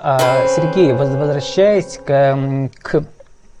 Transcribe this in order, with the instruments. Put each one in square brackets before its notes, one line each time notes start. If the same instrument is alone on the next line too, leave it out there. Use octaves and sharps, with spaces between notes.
[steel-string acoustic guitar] C#3 C4 C#4 B4 C5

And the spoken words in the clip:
А, Сергей, возвращаясь к, к,